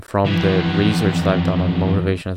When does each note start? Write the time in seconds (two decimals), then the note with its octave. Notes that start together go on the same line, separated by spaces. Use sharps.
0.25 F2 E3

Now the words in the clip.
from the research that I've done on motivational